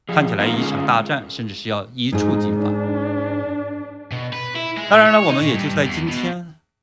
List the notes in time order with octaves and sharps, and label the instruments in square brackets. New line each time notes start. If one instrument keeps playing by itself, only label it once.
[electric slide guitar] F3 G3 G#4
B3 D#4 F4 A#4
D3 G#3 C#4 F4 G#4
[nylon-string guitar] G#2 G#4 [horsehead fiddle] D#4
[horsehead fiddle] D4
[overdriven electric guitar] B2
B4
E4
G#3
A2
C#5
D#4
A#2
G2
E2
B2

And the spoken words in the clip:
看起来一场大战甚至是要一触即发。当然了，我们也就是在今天。